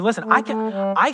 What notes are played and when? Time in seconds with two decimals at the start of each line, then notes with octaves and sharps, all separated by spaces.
0.21 A3
0.44 A3
0.68 G3